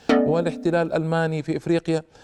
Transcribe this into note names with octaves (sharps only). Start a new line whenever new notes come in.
A3 B3 C#4 A4 D5 D#5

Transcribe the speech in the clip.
والاحتلال الألماني في إفريقيا